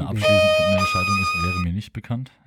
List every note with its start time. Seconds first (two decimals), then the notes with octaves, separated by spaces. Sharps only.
0.22 D#5
0.80 D#6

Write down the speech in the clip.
eine abschließende Entscheidung ist, wäre mir nicht bekannt.